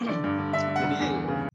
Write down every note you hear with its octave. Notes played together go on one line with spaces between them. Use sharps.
D3 D5
G2
D3
D3 E5
D3
F#5
G2
E2
E3
C#3